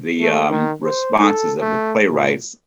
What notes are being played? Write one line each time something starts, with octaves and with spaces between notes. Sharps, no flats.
A3
D#3
C5
A4
A3
A#2